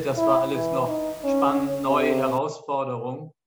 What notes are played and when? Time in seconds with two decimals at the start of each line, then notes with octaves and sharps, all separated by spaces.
0.17 E4
0.54 E3
0.88 D#4
1.24 C#4
1.86 C3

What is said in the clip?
das war alles noch spannend, neue Herausforderungen,